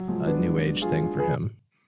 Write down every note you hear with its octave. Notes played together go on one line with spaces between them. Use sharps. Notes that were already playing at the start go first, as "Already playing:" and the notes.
Already playing: F#3
F3 G#3
B3 D4
F4 G#4
G#4 B4